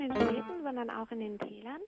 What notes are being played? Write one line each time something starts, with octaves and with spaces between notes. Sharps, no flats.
C4
G#3
A#3
A3